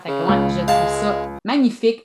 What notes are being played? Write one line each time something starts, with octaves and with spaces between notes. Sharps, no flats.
C#3
C#2
G#3 F5 A5